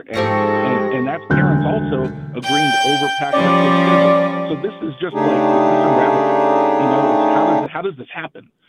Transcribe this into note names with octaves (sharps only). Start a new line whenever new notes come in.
G#2 F3 G#3 C4 G4 A4 C#6 A#6
E1 D2 F#3 F#6 G6
G5 G6
F3 G3 C#4 D5
C#3 A3 D4 D#4 G4 G#4